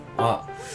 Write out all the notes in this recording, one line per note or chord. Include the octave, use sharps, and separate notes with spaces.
G4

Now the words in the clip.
は